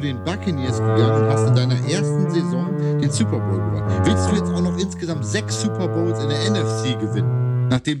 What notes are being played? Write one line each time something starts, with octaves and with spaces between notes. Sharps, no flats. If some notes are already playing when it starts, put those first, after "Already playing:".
Already playing: F#2
A2
B2
D3
F3
D3
G#2
F#2
F2
G#2
A2
B2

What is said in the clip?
den Buccaneers gegangen und hast in deiner ersten Saison den Super Bowl gewonnen. Willst du jetzt auch noch insgesamt sechs Super Bowls in der NFC gewinnen, nachdem